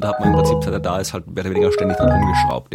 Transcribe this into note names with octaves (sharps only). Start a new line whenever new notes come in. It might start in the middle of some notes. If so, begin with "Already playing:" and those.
D#5
F#5
D#2 D#3 G#3 G#5
B4
B4
G#4
D#5
F#5
D#2 C#3 B3 D#5
G#5
B5
G#5